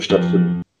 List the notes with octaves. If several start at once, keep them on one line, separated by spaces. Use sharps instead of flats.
F2